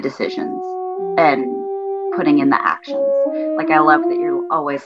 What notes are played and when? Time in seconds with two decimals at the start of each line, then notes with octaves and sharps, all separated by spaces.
0.21 F#4
0.96 G4
2.12 F4
2.88 C#4
3.26 D#4
3.63 E4
4.02 F4